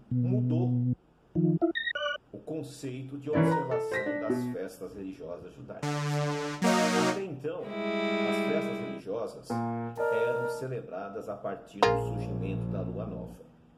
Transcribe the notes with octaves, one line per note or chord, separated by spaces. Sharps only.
B2
D#3 F3
E4 F4
A#6
D5 F#6
E3 C#4 E4 A#4 D5
B4 A#5
A4
C5 A#6 B6
D4
B2
D3
F#3 A#3 D#4
G3 G#3 E4
A#2 A#3
A#4 D5 D#5 A5
A#1 G#3 A#3 F4